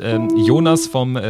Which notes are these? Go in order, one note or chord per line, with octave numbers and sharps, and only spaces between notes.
E4